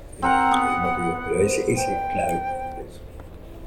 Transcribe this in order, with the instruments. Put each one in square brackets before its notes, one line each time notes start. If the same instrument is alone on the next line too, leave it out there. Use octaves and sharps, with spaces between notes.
[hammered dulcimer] C4 A#4 A#5 [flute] F#5
[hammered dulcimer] B3
[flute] G5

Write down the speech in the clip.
eh, emotivos, pero ese, ese es clave.